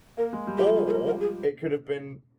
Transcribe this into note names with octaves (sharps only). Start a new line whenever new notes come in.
A#3 A#4
G#3
G3
G4
F3
F3 G#4
G#4
A#4
A#4
G#4